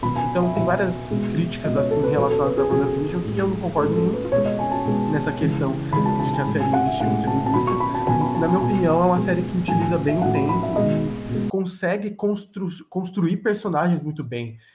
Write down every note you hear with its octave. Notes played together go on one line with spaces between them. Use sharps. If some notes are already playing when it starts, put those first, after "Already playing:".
B2 F#3 B5
G#5
E5
B2 F#3 E5
B2 G#3
B2 G#3 D#5
C#5
A4
B4
B2 F#3 A4
A4
B4
G#4
B2 F#3 G#4
A2 G#3
A2 G#3 A4
A4
B4
B2 G#3 C#5
D#5
G#5
A5
B2 G#3
C#3 E3 G#3
C#3 E3 G#3 B5
A5
A5
G#5
A2 G#3
G#5
F#5
E5
A2 G#3 F#5
A5
A5
B2 F#3 B5
C#6
B5
A5
B2 F#3 G#5
B5
A5
G#5
B2 G#3 G#5
B2 G#3
A2 F#3 G#5
G#5
E5
A2 F#3 F#5
B5
B5
E5
B2 G#3 D#5
B2
G#3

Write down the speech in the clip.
Então tem várias críticas assim relacionadas à WandaVision que eu não concordo muito nessa questão de que a série enche muito linguiça. Na minha opinião, é uma série que utiliza bem o tempo e consegue constru construir personagens muito bem.